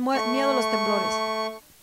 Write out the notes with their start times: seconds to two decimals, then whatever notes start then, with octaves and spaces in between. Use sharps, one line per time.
0.15 A3 C#6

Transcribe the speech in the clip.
miedo los temblores.